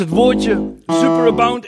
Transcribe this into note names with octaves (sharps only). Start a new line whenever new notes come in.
G#1
E3
D2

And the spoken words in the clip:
het woordje superabound,